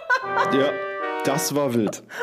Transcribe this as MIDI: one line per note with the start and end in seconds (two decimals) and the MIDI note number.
0.24 0.74 41
0.24 0.74 47
0.24 1.06 67
0.24 1.15 74
1.00 1.46 63
1.00 1.46 66
1.00 1.46 70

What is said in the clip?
ja. Das war wild.